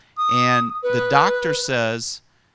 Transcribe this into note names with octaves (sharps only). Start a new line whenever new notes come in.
D#6
B4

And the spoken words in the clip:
and the doctor says,